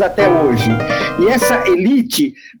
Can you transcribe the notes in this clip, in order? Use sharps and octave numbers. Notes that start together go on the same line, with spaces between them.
C3 D#3 B3 D#5 G5
G5
F5
D#5
D5 F5
C5 D#5
B4 D5